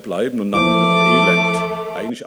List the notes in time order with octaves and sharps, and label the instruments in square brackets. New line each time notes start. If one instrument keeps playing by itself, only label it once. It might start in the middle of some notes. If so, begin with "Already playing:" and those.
[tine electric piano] E3 F3 C5 [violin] A3 [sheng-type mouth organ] D6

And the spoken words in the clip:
bleiben und nannten den Ort Elend, eigentlich